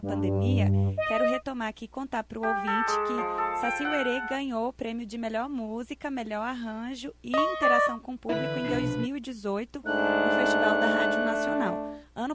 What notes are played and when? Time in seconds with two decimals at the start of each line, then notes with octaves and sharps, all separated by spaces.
0.03 G2
0.98 D#5
2.43 G4
2.67 A4
2.87 G#3
3.18 F3
3.38 A4
3.63 G5
3.85 F#5
7.34 D#5 C#6
7.62 D5
8.29 D3 E3 E4 B4
8.65 B1 C3 F3 D4
9.86 G#2 A3 D4 F#6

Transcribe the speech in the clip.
pandemia, quero retomar aqui e contar para o ouvinte que Saci Uerê ganhou o prêmio de melhor música, melhor arranjo e interação com o público em 2018 no Festival da Rádio Nacional. Ano